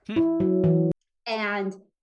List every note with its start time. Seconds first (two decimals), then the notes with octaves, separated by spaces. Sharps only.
0.16 E4
0.40 F#3
0.64 E3